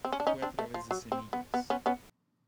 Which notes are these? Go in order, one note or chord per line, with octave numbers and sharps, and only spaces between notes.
C4
C#4
D4
C#4 D#4
C4 D4
A3
F3
F#3
C4
B3
B3
B3 C#4
B3 C#4